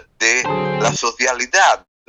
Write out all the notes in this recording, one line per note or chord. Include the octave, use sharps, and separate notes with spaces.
D3 F#3 C4 G#4 C5 A5